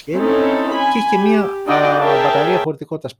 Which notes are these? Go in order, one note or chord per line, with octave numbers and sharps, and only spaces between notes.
C4 C#4 D#4 E4 A4
G#5 B5
G4
D4 D#4 F#4 D5 D#5 G5
G#4 A#4 C#5 E5 G5 A5